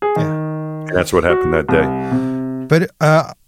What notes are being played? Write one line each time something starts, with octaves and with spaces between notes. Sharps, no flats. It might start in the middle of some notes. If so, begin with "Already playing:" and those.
G#4
D#3
F#4
C2
C3